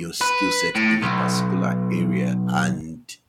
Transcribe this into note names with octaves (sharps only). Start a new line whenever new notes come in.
B4
A2
B1